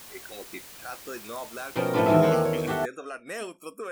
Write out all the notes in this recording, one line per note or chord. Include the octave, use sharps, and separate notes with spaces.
B2 F3 C#4 A#4 G5
A2 F3 A3 B3 D4 F4
E2 D#3 G#3 G#4 E5
A4 A#4 C5 C#5 F#5
C#5
F#4 G4 A4 E5 F#5